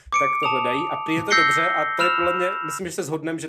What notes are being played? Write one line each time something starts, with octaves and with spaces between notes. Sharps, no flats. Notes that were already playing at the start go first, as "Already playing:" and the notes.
D6 C#7 D7
A5 D#6 F7
E6 G6 A#6 C7 C#7 G7
B5 E6 F6 E7 F7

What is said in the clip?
tak to hledají. A prý je to dobře a to je podle mě, myslím, že se shodneme, že